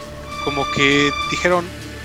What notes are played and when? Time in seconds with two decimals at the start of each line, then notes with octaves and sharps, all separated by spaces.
0.23 D6